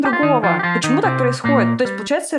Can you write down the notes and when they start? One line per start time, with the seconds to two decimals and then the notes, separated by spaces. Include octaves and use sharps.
0.04 G4
0.13 F4
0.23 D#3 D#4
0.43 F3 F4
0.59 G4
0.63 F3 F4
0.84 D#3 D#4
1.04 C3 C4
1.44 A#2 A#3
1.85 G3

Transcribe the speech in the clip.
другого. Почему так происходит? То есть получается